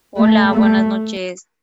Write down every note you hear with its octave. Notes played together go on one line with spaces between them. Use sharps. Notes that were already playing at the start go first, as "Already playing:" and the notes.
A3
A3